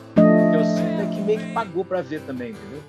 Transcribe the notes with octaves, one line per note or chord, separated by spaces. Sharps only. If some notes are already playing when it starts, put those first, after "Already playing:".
F3 A3 D4 D#5